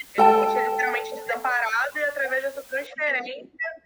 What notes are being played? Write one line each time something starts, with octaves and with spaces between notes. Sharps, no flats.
A4 G5 A5